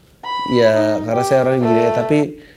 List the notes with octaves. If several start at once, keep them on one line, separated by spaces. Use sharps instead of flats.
B5
D#4
G4
A3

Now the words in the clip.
ya karena saya orangnya gini ya tapi